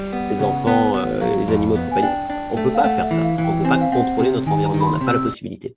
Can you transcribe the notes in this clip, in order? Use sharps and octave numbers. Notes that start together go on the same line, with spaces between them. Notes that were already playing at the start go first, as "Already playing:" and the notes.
Already playing: G3
B3
C#3 F#5
B3
B3
F#3 F5
F2
B3
G#5
D4 G5
D4
A3
F5
A3 F#5
E5
E3
F5
E3
G5
C4 G#5
F5
C4 F#5
C3
D#3 G#5
A#5
D#3
B5
C6
C3
E6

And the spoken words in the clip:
ses enfants, euh, les animaux de compagnie. On ne peut pas faire ça. On ne peut pas contrôler notre environnement. On n'a pas la possibilité.